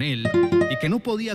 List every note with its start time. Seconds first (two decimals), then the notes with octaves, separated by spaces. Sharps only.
0.25 D#5
0.34 F4
0.43 G5
0.52 F4
0.61 D#5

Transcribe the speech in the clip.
él y que no podía